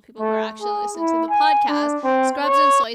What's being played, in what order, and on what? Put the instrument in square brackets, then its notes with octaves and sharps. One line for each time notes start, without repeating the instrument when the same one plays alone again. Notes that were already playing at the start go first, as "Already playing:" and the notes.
[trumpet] A3
G#4
E4
G#5
D4
C4
C#5